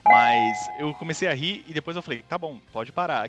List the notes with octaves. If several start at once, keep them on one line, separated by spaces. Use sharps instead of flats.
F#5 G#5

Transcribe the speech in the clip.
Mas eu comecei a rir e depois eu falei, tá bom, pode parar.